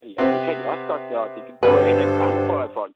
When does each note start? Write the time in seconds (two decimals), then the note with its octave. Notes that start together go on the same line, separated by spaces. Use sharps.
0.18 C3 B3 C4
1.63 G#1 G2 D3 A4 B4 C5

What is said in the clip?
ja, det kan de også godt gøre. Det, der var jeg heller ikke bange for, at folk